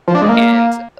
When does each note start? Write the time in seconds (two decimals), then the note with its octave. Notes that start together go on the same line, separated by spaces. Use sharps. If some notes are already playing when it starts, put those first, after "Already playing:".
0.08 F3
0.15 D4
0.22 G#3
0.29 A#3